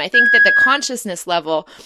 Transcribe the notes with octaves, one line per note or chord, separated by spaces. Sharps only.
G#6